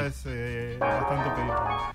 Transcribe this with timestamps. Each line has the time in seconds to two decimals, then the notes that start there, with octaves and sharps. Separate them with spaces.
0.81 G#2 C#3 A#3 C#5 G5 G#5
1.01 F#3 G#4
1.17 E2 D#4 A5
1.48 A#3 F#4 D5
1.66 G#4 G#5 C#6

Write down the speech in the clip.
es eh, bastante pedir para mí.